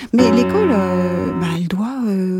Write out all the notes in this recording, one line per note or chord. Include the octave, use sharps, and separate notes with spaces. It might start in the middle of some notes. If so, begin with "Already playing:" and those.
F#2 F#3